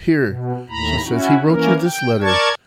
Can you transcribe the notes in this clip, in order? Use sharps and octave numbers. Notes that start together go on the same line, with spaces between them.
B2
D#2 A2 A#5 B5
C#4 E4 F#4
E3 A#3 C#4 A#4
G5
A#4 D5 A5 C#6 G#6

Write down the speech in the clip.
Here, she says, he wrote you this letter.